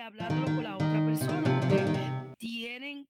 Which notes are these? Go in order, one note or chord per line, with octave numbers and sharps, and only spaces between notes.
F3
D#3
D#3
D#3
C3
D#3
C3 F3
C3 F3
D#3 G3
C3 F3
D#3
C3